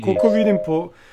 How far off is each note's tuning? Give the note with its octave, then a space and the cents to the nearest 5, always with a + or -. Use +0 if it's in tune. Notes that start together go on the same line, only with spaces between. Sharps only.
C5 +0 D#5 -10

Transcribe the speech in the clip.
koliko vidim po,